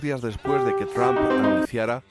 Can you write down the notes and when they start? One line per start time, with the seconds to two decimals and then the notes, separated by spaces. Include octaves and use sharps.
0.45 G4
0.95 G4
1.01 F#4
1.16 D#4
1.30 C4
1.44 D#4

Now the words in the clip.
días después de que Trump anunciara